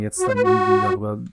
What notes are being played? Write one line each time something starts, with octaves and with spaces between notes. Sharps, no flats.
F#4
C5
B4
F#4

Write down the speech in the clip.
jetzt dann irgendwie darüber